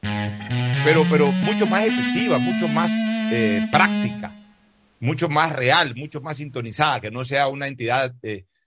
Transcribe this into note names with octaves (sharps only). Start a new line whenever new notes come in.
G#2
B2
C#3
F3
F#3
G#3
A3
B3
B3
A3
G#3